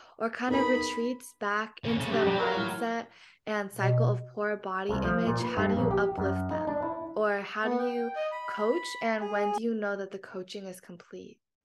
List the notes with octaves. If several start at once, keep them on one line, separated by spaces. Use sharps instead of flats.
B3 D#4 G#4 A#4 B5
D3 C#4
C#3 A3
F#2 D4 G4
F#3 D5 G5 B5
F4 A#4
A2 F6
B2
C2
F3
A#2
B4
G2
A#1
G4
F#2
D#4
D4
E4
B3
G5
D#5
B5
G#4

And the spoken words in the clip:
or kind of retreats back into the mindset and cycle of poor body image, how do you uplift them? Or how do you coach? And when do you know that the coaching is complete?